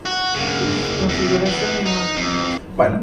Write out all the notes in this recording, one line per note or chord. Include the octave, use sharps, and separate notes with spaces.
F#4
C#3 A#3
F2 C3
E3 B3
D#4
F2